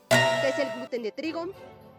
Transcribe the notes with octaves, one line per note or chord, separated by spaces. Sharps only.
E5 F5 A#5